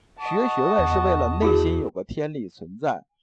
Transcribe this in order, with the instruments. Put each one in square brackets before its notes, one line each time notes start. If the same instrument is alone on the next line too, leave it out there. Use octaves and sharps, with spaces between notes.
[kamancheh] D#5 A5 [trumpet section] F#5 C#6
[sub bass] E2
[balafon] E4 F#4 G#4